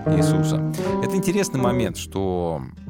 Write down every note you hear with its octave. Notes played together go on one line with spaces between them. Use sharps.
D#3
D3
D#3
F#3
G3
G3
F#3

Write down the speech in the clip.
Иисуса. Это интересный момент, что